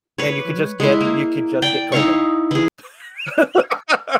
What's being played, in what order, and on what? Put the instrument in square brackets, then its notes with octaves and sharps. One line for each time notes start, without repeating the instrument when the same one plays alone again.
[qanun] B4 C#5
G#3 E4
A#3
D5 G5
D#4 E4 F5 C#6
E3 G#4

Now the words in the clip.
and you could just get you could just get covid.